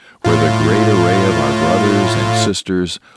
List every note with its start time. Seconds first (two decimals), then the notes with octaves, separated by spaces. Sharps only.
0.24 A2 F4